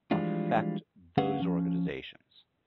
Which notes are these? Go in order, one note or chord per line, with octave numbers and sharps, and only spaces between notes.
E3 F3 G3 G#3 D4 F4
D2 C#4 G#4 B4 F5 F#5
F3 C#4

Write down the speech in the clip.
affect those organizations?